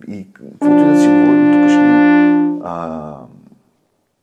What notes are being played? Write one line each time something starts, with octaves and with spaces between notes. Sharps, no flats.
F3 D4